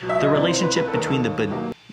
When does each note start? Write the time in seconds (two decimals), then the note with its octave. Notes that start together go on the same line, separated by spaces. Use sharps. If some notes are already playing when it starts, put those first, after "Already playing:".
Already playing: C#2 B2 F#3
0.09 E5
0.19 D#5
0.33 C#2 C3 E3 D5
0.48 C5
0.62 B4
0.77 B4
0.88 A4
0.92 D#2 D#3 G3 A#4
1.07 A4
1.50 B2 F#3 A#3 G4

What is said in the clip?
The relationship between the